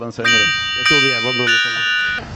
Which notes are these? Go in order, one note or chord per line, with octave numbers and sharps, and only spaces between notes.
D#6 G6 A#6 D7 F#7
D#6 G6 A#6 D7 F#7
F#6 A6 D7 F7